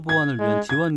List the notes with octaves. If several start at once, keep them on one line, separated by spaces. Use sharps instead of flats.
G#6
G#3
G#6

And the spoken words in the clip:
보완을 위한 지원